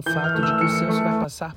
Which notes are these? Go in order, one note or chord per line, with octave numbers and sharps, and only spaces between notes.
E3 G6
F6
A3
E6
E3 C#7
A3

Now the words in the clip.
o fato de que o censo vai passar